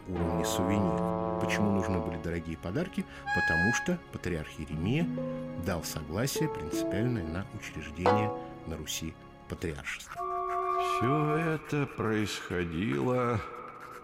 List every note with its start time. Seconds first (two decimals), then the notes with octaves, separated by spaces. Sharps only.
0.16 F2 A2
3.27 G#5
4.72 D#3
5.01 B3
5.18 C5
6.36 A4
6.73 E4
8.06 E3 B3 C#4
10.16 F#4 F5 C#6 D6